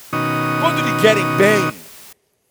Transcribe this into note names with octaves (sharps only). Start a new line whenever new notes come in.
B2 D#3 C#4 D#4 F#4 D#6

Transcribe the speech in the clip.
quando lhe querem bem,